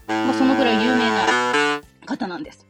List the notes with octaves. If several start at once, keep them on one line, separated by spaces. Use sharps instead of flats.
A2
A2
B2
D3